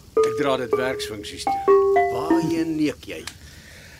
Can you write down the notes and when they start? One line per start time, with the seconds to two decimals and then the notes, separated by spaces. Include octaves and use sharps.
0.17 A4
0.73 G#4
1.47 G5
1.68 G4
1.96 F5
2.30 E4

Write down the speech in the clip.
Ek dra dit werksfunksies toe. Waarheen neek jy?